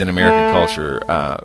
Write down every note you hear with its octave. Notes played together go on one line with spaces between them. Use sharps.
A3